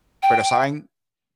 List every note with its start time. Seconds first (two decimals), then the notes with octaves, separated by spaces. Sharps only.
0.23 G5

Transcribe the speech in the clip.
pero saben